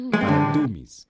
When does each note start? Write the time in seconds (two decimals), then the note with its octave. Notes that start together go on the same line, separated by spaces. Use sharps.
0.13 G#3
0.21 C4
0.28 D3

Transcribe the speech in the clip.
para dummies.